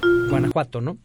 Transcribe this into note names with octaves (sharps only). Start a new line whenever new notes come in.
A#2 F4
A#2
F3 D4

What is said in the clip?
Guanajuato, ¿no?